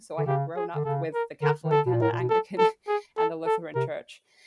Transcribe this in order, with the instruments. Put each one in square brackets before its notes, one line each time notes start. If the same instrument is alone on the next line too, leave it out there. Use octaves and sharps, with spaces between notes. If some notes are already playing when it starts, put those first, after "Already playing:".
[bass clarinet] D3
[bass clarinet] C#3 [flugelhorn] G4
[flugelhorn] G#4
[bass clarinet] D3
[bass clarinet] C#3 [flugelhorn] A4
[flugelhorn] A#4
[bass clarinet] D3 [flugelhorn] A#4
[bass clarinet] D#3
[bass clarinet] D3 [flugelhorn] A4
[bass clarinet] B2
A#2
[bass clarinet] A2 [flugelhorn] A#4
[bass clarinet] A#2
B2
[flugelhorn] A4
A4
G#4
A4
A4
[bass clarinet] C3 [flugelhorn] A#4